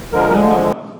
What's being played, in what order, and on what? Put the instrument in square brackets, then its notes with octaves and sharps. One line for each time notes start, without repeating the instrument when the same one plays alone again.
[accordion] D3 F3 G#3 A#4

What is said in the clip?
No, no.